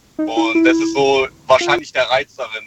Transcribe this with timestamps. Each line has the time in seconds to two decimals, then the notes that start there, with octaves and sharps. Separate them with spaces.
0.19 D#4
0.37 E4
0.55 E4
1.61 F4